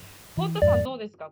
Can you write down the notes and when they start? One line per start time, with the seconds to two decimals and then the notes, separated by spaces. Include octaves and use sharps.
0.37 E3
0.62 F2 G#2 D5